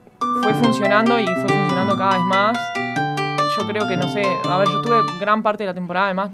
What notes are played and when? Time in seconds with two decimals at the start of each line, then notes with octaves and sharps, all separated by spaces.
0.21 B3 D6
0.35 B3
0.43 G5
0.50 D3
0.58 B2
0.63 C3 C5
0.85 E5
1.06 G4
1.27 E5
1.36 C3
1.48 D3 G4
1.69 C3 B4
1.80 A2
1.90 B2 D6
2.11 B5
2.33 B4
2.54 F5
2.75 B2 G4
2.96 D3 G5
3.17 G4
3.38 D5
3.60 A2 A4
3.80 B2 F5
3.96 D3
4.01 C3 A4
4.24 C5
4.44 D3 D5
4.66 D6
4.86 D5
5.08 A5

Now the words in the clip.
fue funcionando y fue funcionando cada vez más. Yo creo que, no sé, a ver, yo tuve gran parte de la temporada además